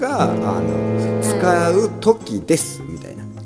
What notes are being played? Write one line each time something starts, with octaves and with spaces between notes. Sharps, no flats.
E2 A2 F3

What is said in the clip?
があの使う時ですみたいな